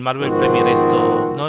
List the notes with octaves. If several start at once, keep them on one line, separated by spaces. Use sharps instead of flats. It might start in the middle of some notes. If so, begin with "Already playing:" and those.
G#2 D#3 F3 B3 C4 F#4